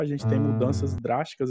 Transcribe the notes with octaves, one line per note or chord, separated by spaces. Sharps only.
A2
F#2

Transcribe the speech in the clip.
a gente tem mudanças drásticas